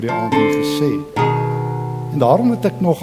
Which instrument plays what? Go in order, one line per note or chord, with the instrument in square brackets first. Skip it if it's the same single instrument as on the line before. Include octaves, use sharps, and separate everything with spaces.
[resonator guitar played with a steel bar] F3
[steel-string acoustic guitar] D3 [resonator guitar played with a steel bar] C4 A4
[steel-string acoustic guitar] B2 [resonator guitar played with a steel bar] D#3 G#4